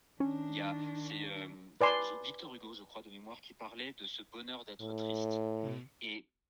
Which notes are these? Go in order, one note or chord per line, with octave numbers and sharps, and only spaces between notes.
D#3 C#4 D4
B4 D5 G#5 C6
A2